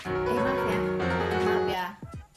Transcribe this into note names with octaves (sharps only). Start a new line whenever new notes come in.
F#2 D#3 F#3 F#4
A#4
B4
C#2 B2 F#3 C#5
B4
A#4
F#2 D#3 F#3
F2 F3 F#4
A#4
G#4
G#2 F#3 F#4
G#4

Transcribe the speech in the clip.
Eh maaf ya. Gitu. Maaf ya.